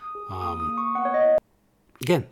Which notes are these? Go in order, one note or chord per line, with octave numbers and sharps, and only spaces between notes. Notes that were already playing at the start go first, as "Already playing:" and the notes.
Already playing: D#6
G#4
A#3 D#6
D#6
A#3
C#6
B3 F#5
C#5
D#5
E4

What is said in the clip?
Um, again,